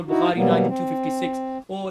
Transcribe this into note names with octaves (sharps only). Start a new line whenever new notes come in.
D#4 E4 F#4
B2 F#3 G3 A#3 B3
C4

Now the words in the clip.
al-Bukhari died in 256, or